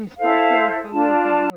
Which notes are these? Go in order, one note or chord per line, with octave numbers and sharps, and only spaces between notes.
E4 A4 C5 F5
D4 F4 A5